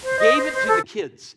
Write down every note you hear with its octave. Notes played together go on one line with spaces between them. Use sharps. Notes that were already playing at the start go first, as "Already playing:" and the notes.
C5
D#5
C5
C5
A4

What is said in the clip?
gave it to the kids.